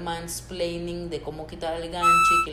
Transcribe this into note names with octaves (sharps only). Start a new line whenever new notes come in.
E6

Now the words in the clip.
mansplaining de cómo quitar el gancho y que